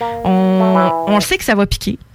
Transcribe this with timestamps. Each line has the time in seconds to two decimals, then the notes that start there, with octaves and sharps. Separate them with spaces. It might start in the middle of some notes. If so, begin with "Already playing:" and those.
0.01 A#3
0.60 A3
0.75 E3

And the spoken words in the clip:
On, on sait que ça va piquer.